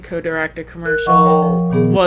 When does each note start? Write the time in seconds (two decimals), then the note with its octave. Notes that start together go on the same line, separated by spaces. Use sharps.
0.85 A#4 F#6
1.06 F3 D#5 F#5 C#6
1.24 A#4 C#5 G5
1.43 F3
1.70 A#2 D#3 B3 G#4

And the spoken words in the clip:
co-direct a commercial well